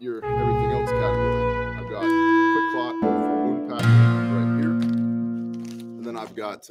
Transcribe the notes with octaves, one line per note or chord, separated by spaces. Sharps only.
C2 A#2 G#4
A#1 B4
E4
A3 B3 D4 E4 F4
A#2 F3